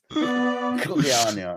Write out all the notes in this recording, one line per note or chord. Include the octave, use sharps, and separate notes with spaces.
B3 D5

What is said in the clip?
Korean, ja.